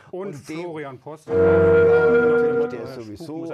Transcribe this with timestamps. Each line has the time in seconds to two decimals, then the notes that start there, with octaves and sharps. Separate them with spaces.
1.28 F#2 E3 A#4
2.06 B3